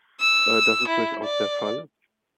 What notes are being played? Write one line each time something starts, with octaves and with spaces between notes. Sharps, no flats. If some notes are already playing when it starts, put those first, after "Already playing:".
E6
E4
D5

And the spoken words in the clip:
Äh, das ist durchaus der Fall.